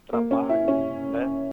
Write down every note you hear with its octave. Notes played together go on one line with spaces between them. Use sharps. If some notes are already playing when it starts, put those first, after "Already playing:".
A#3
C#4
E4
C#4